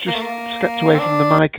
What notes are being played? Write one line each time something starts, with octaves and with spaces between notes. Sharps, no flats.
A#3
A3
A#3
C4
D4